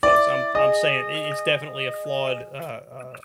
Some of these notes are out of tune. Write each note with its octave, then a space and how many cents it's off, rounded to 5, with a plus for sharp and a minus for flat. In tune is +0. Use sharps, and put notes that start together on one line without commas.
E4 +0 D5 +0
G#4 -5 D#5 -25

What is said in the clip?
folks. I'm I'm saying it's definitely a flawed uh, uh,